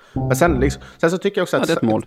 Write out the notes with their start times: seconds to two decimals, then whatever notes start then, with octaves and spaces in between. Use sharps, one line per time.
0.16 C3
0.48 C2